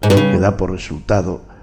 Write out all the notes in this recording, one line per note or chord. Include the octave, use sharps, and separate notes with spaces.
G#2
G2
C#3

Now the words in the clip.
que da por resultado